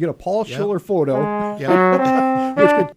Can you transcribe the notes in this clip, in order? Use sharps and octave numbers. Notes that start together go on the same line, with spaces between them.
G#3
F#3
C4
D4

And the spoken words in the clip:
get a Paul Yep. Schiller photo, Yep. which could